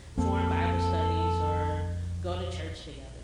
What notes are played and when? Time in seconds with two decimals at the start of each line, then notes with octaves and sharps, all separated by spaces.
0.18 F2 A#3 C4 A4